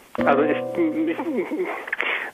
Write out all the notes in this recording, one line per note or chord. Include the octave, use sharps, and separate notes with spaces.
B3 E4 C5 D5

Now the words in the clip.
also ich, ich,